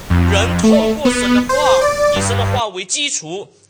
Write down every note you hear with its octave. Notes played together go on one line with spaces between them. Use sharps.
F2
A3
B3
C5
D5
G2